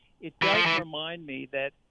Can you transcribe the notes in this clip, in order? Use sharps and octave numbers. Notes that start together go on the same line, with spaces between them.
E3
F3
E3